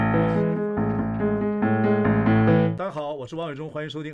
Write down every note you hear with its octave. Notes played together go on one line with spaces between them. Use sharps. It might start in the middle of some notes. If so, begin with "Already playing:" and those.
Already playing: A1
E3
G#3
G#3
A1
A1
G#3
G#3
A2
G#3
A1
A2
E3